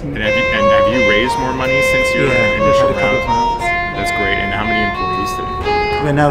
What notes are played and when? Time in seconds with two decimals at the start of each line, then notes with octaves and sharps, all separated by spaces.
0.24 C5
0.57 C#5
0.92 C5
1.25 A#4
1.59 C5
2.26 C5
2.59 C#5
2.93 C5
3.27 A#4
3.61 F4
3.94 F4
4.61 F4
4.96 F#4
5.62 G#4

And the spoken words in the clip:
And And have you, and have you raised more money since your yeah, we've initial had a couple round? of rounds. That's great. And how many employees today? We're now